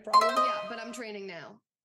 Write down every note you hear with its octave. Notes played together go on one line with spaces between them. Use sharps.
C6
E5
C5
D#5